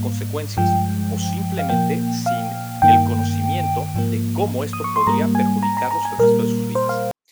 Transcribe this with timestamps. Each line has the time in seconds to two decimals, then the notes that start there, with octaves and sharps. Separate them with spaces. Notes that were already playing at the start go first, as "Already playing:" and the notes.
Already playing: G#2 G3 A#3
0.57 G2 F3 G#3 G5
1.59 F5
1.70 A#2 F3 A#3 G5
2.26 F5
2.82 G2 D#3 A#3 G5
3.94 G#2 F3 A#3
4.73 D#6
4.84 C#6
4.96 C6
5.07 G#2 G3 A#3 A#5
5.35 G#5
5.63 A#5
5.77 A#5
5.91 A#5
6.05 G#5
6.19 A#2 G3 A#3 A#4
6.75 C5
6.89 F5